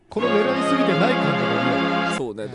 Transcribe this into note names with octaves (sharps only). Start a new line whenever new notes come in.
F3 G#3 C#4 C#5
D#5
F5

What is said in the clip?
この狙いすぎてない感じがリアルかもしれそうねうん。